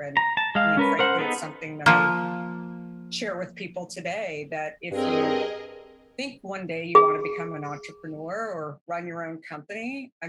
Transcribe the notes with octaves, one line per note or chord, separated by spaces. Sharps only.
A#5
A5
G#3 F5
C#4 A#4 B4
A#4 C5 F#5
B3 D#4 G#4 A4
F3 A#3
G2 C4 G#4 A#4 D#5
G#4